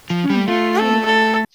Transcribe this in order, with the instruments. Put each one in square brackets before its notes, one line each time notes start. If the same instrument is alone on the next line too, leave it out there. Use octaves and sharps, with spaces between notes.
[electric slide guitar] F3
G3
[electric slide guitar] A3 [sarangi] F4
[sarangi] A4
A4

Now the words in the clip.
Mm, Sí.